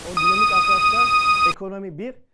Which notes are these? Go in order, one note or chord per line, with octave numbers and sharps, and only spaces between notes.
D#6